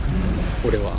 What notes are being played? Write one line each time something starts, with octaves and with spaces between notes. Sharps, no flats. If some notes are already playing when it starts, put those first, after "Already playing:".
E2 A2 C#3 F#3 G3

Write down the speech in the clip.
俺は。